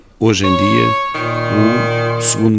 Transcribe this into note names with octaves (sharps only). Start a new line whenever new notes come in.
C#5
A#2 D#3